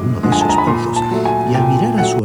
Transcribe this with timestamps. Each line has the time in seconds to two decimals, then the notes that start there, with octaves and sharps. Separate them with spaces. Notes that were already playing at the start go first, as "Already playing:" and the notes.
Already playing: F#2 D3 F3 G#3 D6
0.23 D3 F3 G#3
0.32 G#5
0.41 A5
0.49 A#5
0.58 B5
0.67 A#2 C6
0.96 A5
1.11 F#3 A3
1.25 G#5
1.54 A#2 G5
1.98 F#3 A3 F#5